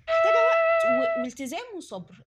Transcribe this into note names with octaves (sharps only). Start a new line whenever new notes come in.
E5